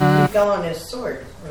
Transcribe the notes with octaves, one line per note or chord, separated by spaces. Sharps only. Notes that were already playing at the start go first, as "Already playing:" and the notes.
Already playing: D3 F#3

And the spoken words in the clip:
He fell on his sword,